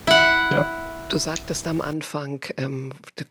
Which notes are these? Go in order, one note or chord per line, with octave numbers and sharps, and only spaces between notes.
E4 F#5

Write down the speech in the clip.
ja. Du sagtest am Anfang ähm,